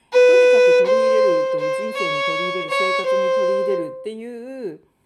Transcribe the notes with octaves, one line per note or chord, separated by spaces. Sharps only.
B4
C5
C5
C#5
C#5
C5